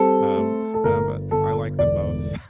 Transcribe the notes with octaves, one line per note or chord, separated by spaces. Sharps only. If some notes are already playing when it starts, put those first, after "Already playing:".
Already playing: G3 C4 A4
A3
A4
G1 A#4
G1 A4
E1 D5